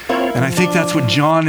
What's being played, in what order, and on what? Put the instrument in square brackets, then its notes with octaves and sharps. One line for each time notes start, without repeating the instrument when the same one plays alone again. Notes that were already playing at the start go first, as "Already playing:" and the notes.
[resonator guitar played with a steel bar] A#3 E4 [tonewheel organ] C4 F4 C#5
[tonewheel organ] F3
[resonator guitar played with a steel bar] D4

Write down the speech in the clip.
and I think that's what John